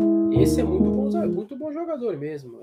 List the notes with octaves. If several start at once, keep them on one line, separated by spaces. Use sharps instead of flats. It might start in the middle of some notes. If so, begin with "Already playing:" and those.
Already playing: G#3 E4
D#2
G#3
F3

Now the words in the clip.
Esse é muito bom, muito bom jogador mesmo.